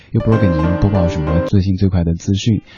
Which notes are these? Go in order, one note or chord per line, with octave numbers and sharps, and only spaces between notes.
D5
D#3 C4 C5
C5
D#3 D4 D5
G3 D4 D5
D#3 C4 C5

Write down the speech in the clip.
又不是给您播报什么最新最快的资讯，